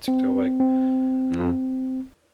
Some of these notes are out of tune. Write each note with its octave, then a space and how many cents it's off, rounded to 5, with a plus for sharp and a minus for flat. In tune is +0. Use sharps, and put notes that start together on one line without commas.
C4 -20
C4 -10